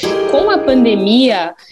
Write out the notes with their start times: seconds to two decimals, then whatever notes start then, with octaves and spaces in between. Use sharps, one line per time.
0.03 E4 G4 G#4 A#4 C5 D#5